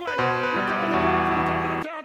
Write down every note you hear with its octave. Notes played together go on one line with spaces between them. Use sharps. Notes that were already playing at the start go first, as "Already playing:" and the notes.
B4
B2 C5
B4
G3
G4
E4
E2 F#4
E2 E4